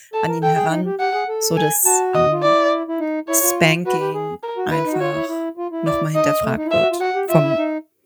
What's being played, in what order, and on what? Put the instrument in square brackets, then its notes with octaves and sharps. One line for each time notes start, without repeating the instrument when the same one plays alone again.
[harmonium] A4 [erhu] A5
[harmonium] A#4
[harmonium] A4 [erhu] G5
[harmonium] G#4
D#4
G4
[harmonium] G4 [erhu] F#5
[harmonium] G#4
A4
[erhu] G#5
[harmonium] F#4 [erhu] A5
[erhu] D#5
[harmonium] F4
[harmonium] E4 [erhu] D5
[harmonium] E4
D#4
[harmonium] E4 [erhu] C#5
[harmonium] F4
[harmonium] F#4 [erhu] B4
[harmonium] G4
G#4
[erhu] A#4
[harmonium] F#4
D#4
[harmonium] E4 [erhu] B4
[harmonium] D#4
F#4
[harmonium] F4 [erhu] C#5
[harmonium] E4
E4
F4
E4
[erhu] D5
[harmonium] D#4 [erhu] D#5
[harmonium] D4
A3
D#4
E4
[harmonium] F4 [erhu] E5
[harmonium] F#4
F4
[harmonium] F#4 [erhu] F#5
[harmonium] G4
[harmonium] F4 [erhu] E5
[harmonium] E4
D#4